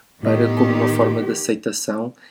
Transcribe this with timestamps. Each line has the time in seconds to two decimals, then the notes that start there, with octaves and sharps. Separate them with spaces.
0.23 A2 D#3 B3 G4 D#5